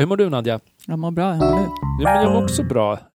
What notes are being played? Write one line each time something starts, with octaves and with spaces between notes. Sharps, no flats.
C2 D4 F#4 E5 E6
B5
C#2
D5 F5 G5 G#5 A#5
G2 G3 C5
F2 B2